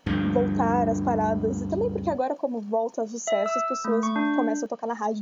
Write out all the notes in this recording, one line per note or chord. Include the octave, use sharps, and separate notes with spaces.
D2 G2 F3
E5
E6
A3
C#6
D4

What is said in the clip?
Voltar às paradas. E também porque agora, como volta a sucesso, as pessoas começam a tocar na rádio